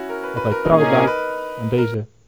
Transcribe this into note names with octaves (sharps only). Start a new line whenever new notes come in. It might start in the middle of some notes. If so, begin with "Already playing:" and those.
Already playing: C#4 E4 F#4
A#4
B4
B4
A#4
A#2 A#3 C#4 D#4 G#4
D#4
A#4
B4
A#4